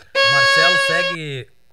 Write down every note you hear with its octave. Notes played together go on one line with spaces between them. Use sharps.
C#5